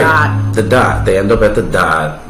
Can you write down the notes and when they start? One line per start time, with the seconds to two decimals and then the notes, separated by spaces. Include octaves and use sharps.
0.01 G#2 C#4
0.20 G#2
0.41 G#2
0.62 G#2
0.82 G#2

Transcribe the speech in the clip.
dot. The dot. They end up at the dot.